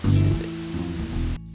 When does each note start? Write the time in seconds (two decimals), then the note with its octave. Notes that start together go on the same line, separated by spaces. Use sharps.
0.04 G1
0.30 F4
0.74 F2
0.99 D#2
1.13 E1